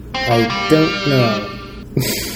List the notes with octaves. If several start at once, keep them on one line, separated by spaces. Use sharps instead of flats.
C4
A#3
G3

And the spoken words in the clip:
I don't know.